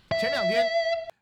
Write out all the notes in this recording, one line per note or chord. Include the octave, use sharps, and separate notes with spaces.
E5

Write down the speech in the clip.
前两天